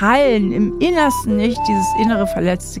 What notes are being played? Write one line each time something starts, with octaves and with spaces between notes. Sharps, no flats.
G4
F4
B5
B4
A5
E5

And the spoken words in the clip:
heilen im Innersten nicht dieses innere verletzte